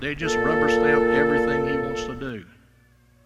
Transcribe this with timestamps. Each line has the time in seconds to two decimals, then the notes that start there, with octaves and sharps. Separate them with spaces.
0.23 A#2 A4